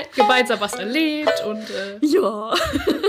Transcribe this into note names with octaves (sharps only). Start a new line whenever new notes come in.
G#4
B3
B4 D5 E5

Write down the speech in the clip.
gemeinsam was erlebt und äh, Ja.